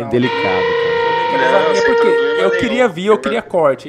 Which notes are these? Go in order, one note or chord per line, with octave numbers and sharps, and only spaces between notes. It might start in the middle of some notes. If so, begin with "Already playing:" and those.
A#4 B4